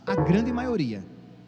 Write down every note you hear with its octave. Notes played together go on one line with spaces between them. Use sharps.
B4
D#2 A4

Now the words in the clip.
A grande maioria,